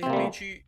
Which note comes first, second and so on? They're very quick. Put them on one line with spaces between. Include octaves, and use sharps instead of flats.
C4 C3 A#3 G3 A3